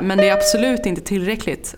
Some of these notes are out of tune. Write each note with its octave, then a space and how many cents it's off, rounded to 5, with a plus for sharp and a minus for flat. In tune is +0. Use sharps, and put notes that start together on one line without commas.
D#5 -40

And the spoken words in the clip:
Men det är absolut inte tillräckligt.